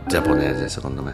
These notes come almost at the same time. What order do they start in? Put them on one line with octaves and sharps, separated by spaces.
C#4 B4 G4 D#4 D5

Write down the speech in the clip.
giapponese secondo me.